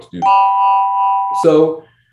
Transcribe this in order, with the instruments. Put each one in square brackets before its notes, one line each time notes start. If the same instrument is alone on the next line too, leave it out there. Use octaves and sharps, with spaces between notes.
[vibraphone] G5 B5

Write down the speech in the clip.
to do. So